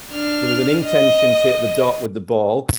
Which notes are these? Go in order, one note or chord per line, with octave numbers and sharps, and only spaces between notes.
D4 F6
D#5